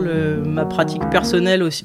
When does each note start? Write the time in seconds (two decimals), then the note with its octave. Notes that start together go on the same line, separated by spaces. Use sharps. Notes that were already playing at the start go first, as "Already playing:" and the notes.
Already playing: D#3
0.13 F#2
0.35 A#3
0.57 F#3
0.79 D#3
1.01 C#2
1.22 A#3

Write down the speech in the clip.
Ma pratique personnelle aussi.